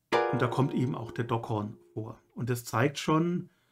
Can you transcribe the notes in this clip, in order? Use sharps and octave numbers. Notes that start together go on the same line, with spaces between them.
F4 F#4 G#4 A#4 B4 D5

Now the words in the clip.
und da kommt eben auch der Dockhorn vor. Und das zeigt schon,